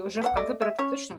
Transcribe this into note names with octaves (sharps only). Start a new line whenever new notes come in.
B3 C5 F#5
A3 D5 D#5
E5
C#4 C#5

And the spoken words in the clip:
уже в компьютер это точно